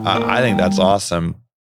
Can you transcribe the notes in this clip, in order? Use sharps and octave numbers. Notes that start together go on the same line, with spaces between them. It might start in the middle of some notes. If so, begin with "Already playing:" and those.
Already playing: A2
A#3 A#4 D5
G3